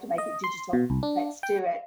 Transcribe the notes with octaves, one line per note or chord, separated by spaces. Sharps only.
D#5
C6
B2
C2
D4
G5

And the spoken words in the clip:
to make it digital, let's do it.